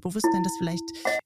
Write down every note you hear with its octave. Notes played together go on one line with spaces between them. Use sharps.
E4
D#5 F#5